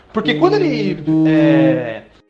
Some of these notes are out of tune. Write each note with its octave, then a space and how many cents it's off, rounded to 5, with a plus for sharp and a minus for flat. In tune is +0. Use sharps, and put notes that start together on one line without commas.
D3 +35
D#3 +30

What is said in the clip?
Porque quando ele é,